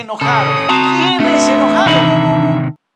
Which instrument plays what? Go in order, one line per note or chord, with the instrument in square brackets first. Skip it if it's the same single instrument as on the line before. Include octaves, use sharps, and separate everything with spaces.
[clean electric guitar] C#3 [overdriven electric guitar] C#4 A4 [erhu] D#6
[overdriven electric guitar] C#3 A#5 [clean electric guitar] C4 F#4 A5
[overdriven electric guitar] A3 B4 [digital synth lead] D4 [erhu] E5
[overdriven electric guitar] C3 D#3 [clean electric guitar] E3 D#4 B5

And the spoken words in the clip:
enojaron. ¿Quiénes se enojaron?